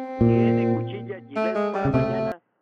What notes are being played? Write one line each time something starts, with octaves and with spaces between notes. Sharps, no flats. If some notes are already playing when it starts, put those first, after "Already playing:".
Already playing: C4
A#2
A3
G#3
G3
C#3
C3 A3